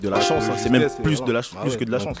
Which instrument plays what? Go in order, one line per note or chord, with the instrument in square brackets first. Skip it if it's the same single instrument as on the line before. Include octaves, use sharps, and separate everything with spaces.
[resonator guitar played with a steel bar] F4 G4